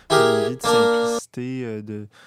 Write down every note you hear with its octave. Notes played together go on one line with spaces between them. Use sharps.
E4 G4 G#4 A#4
A#3 D4 A#4